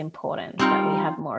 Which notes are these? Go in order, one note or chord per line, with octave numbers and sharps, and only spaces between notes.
G3 C4 D#4 F4 A#4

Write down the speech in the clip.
important that we have more